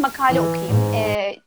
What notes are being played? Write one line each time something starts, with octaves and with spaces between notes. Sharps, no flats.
E3
G#2